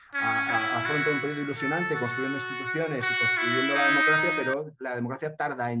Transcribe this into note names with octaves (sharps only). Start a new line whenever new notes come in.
C#4
E4
F#4
A4
F#4
F#4
E4
D#4